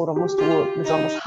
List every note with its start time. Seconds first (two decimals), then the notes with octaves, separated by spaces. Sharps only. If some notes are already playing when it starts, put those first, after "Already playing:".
0.16 G4
0.38 F4 G4
0.85 D#4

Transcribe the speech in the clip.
oder musst du besonders